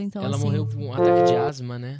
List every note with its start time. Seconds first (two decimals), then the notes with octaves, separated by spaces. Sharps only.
0.23 A2
0.98 F3 A4